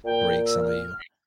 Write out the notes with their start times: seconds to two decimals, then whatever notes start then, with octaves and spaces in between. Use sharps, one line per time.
0.05 A#2 G5
0.46 E6
0.61 F6